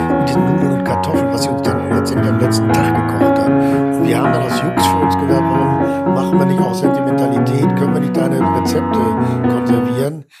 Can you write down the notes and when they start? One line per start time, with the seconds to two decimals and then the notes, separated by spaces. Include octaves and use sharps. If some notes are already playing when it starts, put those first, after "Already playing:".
Already playing: E2
0.10 C#4
0.35 F#3
0.62 C#4
0.87 F#2
1.14 C#4
1.39 C#3
1.65 F#1
1.91 F#1
2.16 A2
2.43 A2
2.69 E2
2.94 E2
3.21 C#4
3.47 C#3
3.72 C#3
3.99 E3
4.24 B1
4.51 B1
4.77 F#2
5.02 F#2
5.28 E3
5.54 C#3
5.80 C#4
6.06 F#3
6.33 F#3
6.58 F#3
6.84 C#4
7.10 C#3
7.36 B2
7.62 F#3
7.87 B3
8.15 E3
8.41 F#2
8.65 B3
8.91 A3
9.17 B2
9.44 B3
9.69 B3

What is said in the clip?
mit diesen Nudeln und Kartoffeln, was sie uns dann letztendlich am letzten Tag gekocht hat. Und wir haben dann aus Jux für uns gedacht, warum machen wir nicht auch Sentimentalität? Können wir nicht deine Rezepte konservieren?